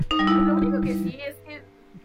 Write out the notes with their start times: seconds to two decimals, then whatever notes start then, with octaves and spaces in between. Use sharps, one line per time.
0.11 D#4
0.19 G3
0.27 E4